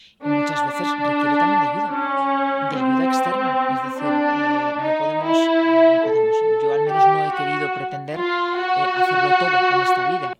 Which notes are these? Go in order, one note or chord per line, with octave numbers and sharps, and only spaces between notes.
D4
D4
C#4
C4
D4
D#4
E4
A4
G4
F#4
F4
F#4